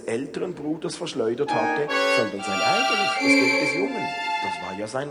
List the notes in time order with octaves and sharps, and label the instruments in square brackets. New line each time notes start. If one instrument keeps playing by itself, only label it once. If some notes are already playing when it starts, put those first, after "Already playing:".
[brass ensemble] A#3 D4 D#4 G5 G#5
C#4 G4 A4 B4 C#5
[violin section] E5 G5 D6 F6
C#4 A4 C5 C7 D7
F5 A5